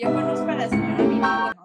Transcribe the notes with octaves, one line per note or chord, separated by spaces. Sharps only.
G#2 C3 B3 D#4 E5
C#2 A2 C#7
A3 A#3 C#4 E4 G4
G5 A#5 C#6 E6 G6